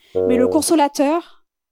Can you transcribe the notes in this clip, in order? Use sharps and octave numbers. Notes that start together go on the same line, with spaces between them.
F#2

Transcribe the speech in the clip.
Mais le consolateur,